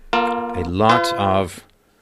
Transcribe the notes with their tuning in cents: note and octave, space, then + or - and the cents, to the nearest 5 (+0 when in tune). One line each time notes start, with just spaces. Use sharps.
A#3 +35 F4 +0 A#4 -40
F4 -35 B4 +45